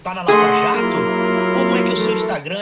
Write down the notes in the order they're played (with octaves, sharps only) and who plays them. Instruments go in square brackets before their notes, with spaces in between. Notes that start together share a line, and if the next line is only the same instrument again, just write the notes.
[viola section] D3 F#5 C6 [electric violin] A3 D#5 [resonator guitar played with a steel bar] G#4
[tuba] F#3 [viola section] A#3 E4 F4 [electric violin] A#4 C6
[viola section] E3 A3 A4